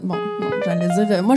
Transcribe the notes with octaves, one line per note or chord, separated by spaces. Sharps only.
G#4
G#4
B4
D5
D#5
D#5
F5